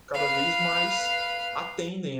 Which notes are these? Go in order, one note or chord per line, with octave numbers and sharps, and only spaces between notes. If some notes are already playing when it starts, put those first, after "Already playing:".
B4 F5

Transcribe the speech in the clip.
cada vez mais atendem